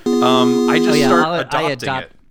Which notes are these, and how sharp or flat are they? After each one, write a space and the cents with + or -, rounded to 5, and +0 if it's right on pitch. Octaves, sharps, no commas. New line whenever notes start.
B3 +0 F4 -20 G#4 -10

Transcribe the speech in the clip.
um, I just oh yeah, start I'll- adopting I adopt it.